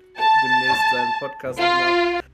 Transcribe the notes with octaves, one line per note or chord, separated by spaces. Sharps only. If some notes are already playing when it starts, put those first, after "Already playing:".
A5
F4